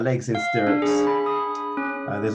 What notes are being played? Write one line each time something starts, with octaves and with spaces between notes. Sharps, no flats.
F5
D4
G#4
B5
D#6
C#4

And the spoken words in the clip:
legs in stirrups. Uh, there's